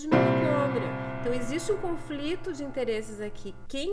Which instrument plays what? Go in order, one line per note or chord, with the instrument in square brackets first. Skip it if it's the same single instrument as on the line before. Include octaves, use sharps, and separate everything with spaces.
[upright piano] C2 A#2 G3 C4